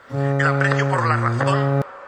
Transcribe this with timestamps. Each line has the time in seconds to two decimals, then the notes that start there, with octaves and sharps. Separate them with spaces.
0.12 C#3
0.98 A#2
1.40 C#3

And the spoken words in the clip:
El aprecio por la razón